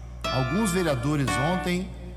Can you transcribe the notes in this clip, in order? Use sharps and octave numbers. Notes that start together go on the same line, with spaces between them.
F4 E5 D6
D4 F#4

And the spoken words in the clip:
Alguns vereadores ontem